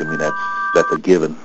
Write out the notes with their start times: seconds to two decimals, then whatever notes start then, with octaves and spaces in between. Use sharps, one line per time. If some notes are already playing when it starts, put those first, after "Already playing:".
Already playing: G6
0.09 D6
0.25 B5
0.42 D6
0.57 G6
0.73 D6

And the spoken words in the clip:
I mean, that's that's a given.